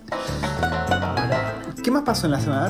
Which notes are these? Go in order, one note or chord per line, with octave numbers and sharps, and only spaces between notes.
E3 C4 D#4
F#3 A3
F#5
F#3 A3 C4
F#5
D#3 A3
G#5
D#3 A3 C4 E5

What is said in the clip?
¿Qué más pasó en la semana?